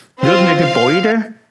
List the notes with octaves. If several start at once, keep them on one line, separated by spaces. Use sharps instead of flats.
C4 F4 C5
F5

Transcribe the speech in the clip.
würden wir Gebäude,